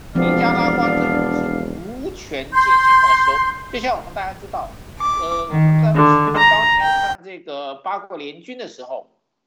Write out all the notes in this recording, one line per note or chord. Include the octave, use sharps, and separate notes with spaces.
E1 F3 B3 C4 D4 D5 F5
C6 G6
D6
D#3
D3
A#5
G5